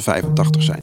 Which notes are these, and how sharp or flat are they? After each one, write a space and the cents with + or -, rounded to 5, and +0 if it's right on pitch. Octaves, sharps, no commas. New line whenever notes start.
D#3 -5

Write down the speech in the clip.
85 zijn?